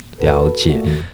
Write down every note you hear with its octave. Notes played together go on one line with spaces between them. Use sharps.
F#4 A4 B4
A#2 A3 F#4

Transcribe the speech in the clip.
了解嗯。